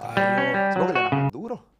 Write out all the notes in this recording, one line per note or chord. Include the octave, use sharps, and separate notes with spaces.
G3
C#4
G3
F#3
F#4
C#3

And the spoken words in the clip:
Cayó. Sí, porque él era más duro.